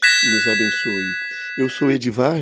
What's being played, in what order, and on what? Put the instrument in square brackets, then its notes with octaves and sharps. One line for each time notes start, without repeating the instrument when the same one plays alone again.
[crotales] F#6 G#6 A#6 B6 E7